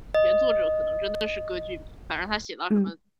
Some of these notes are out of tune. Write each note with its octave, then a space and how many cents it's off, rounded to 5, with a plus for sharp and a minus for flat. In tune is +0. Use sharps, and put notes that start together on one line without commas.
D#5 +0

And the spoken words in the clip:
原作者可能真的是歌剧迷，反正他写到什么，